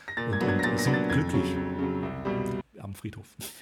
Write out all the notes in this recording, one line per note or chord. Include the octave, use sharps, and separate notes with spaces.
A#6
A#2 A6
G#6
F#3 B3 D4
G#6
A#6
A#2 A6
A#6
F#3 B3 D4
A6
F2 G#6
C#3 F#3
F2
C#3 F#3
C2
B2 G3